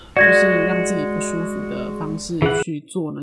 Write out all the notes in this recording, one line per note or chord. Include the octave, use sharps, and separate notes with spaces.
G#3 F#4 D5 G#6 A#6
E3 G#4 F#5